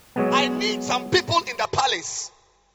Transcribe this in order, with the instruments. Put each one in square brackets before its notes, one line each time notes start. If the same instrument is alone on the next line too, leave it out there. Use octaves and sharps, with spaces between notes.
[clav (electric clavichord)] F#3 G#3 B3